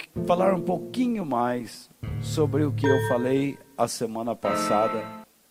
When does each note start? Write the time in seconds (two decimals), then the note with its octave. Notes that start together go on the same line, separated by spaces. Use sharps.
0.16 A#2 F3 A3
2.03 D1 G#2
2.84 A4 G6
4.44 F3 G#3 A3 C4 D#4 E6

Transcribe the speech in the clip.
falar um pouquinho mais sobre o que eu falei a semana passada